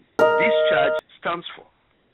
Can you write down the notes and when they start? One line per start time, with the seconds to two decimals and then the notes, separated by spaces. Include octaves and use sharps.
0.19 A#4 D#5